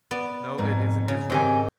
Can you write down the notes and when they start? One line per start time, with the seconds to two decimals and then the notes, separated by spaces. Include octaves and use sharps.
0.11 B3 D5
0.58 F2 G#2 D#3
1.08 C#3
1.30 G#2 D#3 C4 G4 G#5